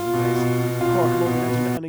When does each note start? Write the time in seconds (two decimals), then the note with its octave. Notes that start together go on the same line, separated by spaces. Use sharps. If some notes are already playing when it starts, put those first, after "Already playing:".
Already playing: F4
0.14 B2
0.35 B2
0.58 B2
0.81 B2 F4
1.03 B2
1.25 B2 B3
1.48 B2